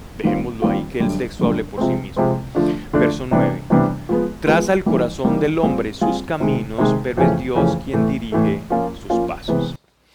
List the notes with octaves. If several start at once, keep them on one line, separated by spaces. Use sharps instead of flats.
D#3 G3 C4 F4
D#3 G3 C4 F4
F#2 D3 G3
F#2 D3 G3
C3 F3 G#3 C4
C3 F3 G#3 C4
D3 F3 A3 D4
D3 F3 A3 D4
C3 E3 G3 B3 D4
C3 E3 G3 B3 D4
F3 G#3 B3
F3 G#3 B3
E3 G3 A#3 D#4
E3 G3 A#3 D#4
G3 C4 F4 G#4
G3 C4 F4 G#4
C3 D#3 G#3
C3 D#3 G#3
F2 C#3 E3 A3 C#4
F2 C#3 E3 A3 C#4
A2 E3 A3
A2 E3 A3
F3 A#3 C#4 F4
F3 A#3 C#4 F4
C3 E3 G#3 B3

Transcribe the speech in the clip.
Dejémoslo ahí que el texto hable por sí mismo. Verso 9. Traza el corazón del hombre sus caminos, pero es Dios quien dirige sus pasos.